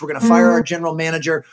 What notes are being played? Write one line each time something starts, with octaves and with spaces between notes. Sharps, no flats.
A#3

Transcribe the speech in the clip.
We're going to fire our general manager.